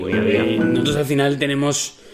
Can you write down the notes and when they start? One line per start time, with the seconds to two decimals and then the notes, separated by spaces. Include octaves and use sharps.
0.12 A2 G#4 A#4 G6
0.34 C4 E4 G#4
0.58 B1 E3 F#6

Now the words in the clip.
tu día a día. eh, nosotros al final tenemos,